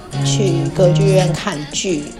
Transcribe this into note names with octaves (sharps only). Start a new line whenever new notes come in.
C#3
D#3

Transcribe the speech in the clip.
去歌剧院看剧。